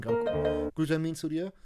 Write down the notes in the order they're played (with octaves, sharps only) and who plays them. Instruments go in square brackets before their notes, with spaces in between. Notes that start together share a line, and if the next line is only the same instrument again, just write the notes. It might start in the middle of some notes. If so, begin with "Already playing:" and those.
[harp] A#3 [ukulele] A#4
[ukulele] C5 D#5
[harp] D2
[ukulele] C5 D#5